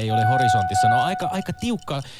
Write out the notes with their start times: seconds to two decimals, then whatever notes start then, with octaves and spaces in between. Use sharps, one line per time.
0.11 F#5
0.73 F#5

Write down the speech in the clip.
ei ole horisontissa. No aika, aika tiukka